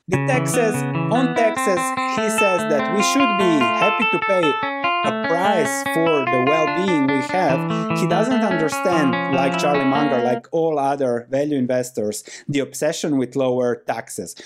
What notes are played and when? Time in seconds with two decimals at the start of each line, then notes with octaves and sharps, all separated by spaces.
0.13 C#3
0.34 E3
0.54 B3
0.74 C#3
0.95 E3
1.15 B3
1.36 E4
1.57 C4
1.77 C4
1.97 C4
2.18 A3
2.38 A4
2.59 A3
2.79 C4
3.00 F4
3.20 F4
3.40 A3
3.61 F4
3.82 A4
4.02 A4
4.22 A4
4.43 A4
4.63 C#4
4.84 F4
5.04 A3
5.24 C#4
5.45 A3
5.65 C#4
5.86 C#4
6.06 E4
6.27 F4
6.47 F4
6.67 D4
6.88 D4
7.09 D4
7.29 D4
7.49 E3
7.70 A3
7.90 E3
8.11 A3
8.31 A3
8.51 C#4
8.72 C#4
8.92 F3
9.13 C#4
9.33 F3
9.54 E4
9.74 C#4
9.95 A#3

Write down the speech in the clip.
The taxes on taxes, he says that we should be happy to pay a price for the well-being we have he doesn't understand like charlie munger like all other value investors the obsession with lower taxes.